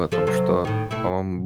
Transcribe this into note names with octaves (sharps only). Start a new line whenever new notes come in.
F3 A4 C5
C3 F#3 C5
A2 D#3
B2 A3 E4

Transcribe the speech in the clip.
о том, что, по-моему,